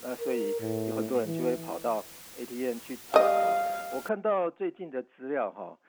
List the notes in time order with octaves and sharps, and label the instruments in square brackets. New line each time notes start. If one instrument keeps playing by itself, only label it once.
[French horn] A#4
A2
E3
[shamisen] G3 D#5 [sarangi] F5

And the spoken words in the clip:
那所以有很多人就会跑到 ATM 去转哈。我看到最近的资料哈。